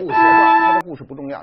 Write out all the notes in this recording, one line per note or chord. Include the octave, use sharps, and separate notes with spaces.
E4 A5